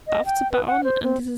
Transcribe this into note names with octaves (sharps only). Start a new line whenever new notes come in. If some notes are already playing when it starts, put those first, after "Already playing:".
D#5
G5
B4
F#5
C5
C4